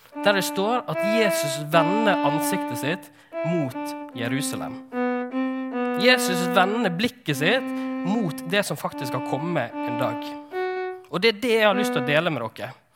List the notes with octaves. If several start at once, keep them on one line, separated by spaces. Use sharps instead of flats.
D4
E4
D4
E4
D4
C4
B3
C4
B3
C4
D4
D4
F#4
B3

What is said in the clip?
der det står at Jesus vender ansiktet sitt mot Jerusalem. Jesus vender blikket sitt mot det som faktisk har kommet en dag. Og det er det jeg har lyst til å dele med dere.